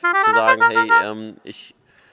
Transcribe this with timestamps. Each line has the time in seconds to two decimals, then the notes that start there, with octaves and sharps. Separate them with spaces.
0.04 F4
0.14 G4
0.23 A4
0.33 A#4
0.47 C5
0.61 A#4
0.76 A#4
0.90 A#4